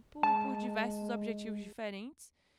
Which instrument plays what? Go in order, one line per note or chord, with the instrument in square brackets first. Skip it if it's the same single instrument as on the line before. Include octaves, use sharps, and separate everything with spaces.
[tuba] G#3 [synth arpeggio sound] A5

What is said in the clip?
por, por diversos objetivos diferentes